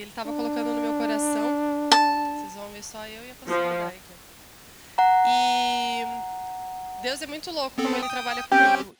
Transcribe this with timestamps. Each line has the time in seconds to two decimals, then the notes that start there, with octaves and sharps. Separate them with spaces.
0.26 D4
1.91 A5
3.48 F3
4.98 F#5 A#5
7.78 B3 C4 A4
8.03 G5 D#6
8.52 C4 C#4 G4 G5